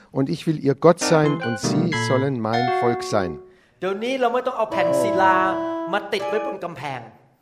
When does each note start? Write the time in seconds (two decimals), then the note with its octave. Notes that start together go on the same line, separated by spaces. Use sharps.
1.01 C4 D#4 A#4 D5 F#5 A5
1.24 E3 C6
1.40 C5 G5 F#6
1.63 B2 D#3 G3 A3 A#3
1.92 A#2 A4 B5 G#6 C7
2.53 F5 F#5 A6
2.68 F#4
4.72 A#2 E4 D5
6.20 E4 D5 G#5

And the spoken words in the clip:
und ich will ihr Gott sein, und sie sollen mein Volk sein. เดี๋ยวนี้เราไม่ต้องเอาแผ่นศิลามาติดไว้บนกำแพง